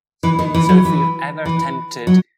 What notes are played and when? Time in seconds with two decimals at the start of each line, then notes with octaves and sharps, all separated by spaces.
0.23 E3
0.39 D#3
0.54 E3
0.69 F#3
0.85 E3
1.45 E3
2.07 F#3